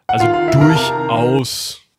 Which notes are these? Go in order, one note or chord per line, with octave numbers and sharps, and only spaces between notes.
F#5
D#3 F4 F5
F4 F5
D#3
E4 E5
C3 A#4 A#5
A5
C3 A#4 A#5
D#3
D#3